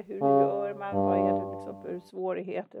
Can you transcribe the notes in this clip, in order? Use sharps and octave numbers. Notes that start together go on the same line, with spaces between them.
C#3
G2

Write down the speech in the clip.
Hur gör man? Vad är det liksom för svårigheter?